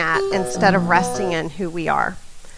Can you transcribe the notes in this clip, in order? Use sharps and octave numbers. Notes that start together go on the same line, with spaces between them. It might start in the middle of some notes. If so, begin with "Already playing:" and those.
G4
B2
A#1
B3
B2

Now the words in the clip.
at instead of resting in who we are?